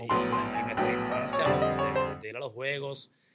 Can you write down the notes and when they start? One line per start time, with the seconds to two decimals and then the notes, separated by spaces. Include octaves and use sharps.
0.09 A#1 A2 F#3 B3 C6
0.32 C6
0.55 G#5
0.77 A#1 A2 F#3 B3 G5
1.11 D#5
1.33 C#5
1.45 F2 D3 G3 C4 D5
1.62 D#5
1.79 C#5
1.95 C5